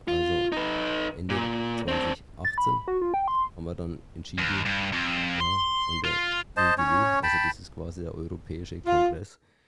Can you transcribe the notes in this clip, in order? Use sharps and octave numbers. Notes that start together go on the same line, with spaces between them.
F4
D#4 B4
A#2
C4 D4
A6
B5
F#4
F4
G5
C6
D#2
G2
F2
C6
F4
C5 D#5 A5
C#4 C#5
G5 A5 B5
F4